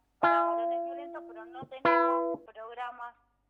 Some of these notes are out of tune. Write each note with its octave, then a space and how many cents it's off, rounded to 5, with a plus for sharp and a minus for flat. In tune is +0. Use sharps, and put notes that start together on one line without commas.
F4 -45 G#5 +0
E4 +35 B4 +0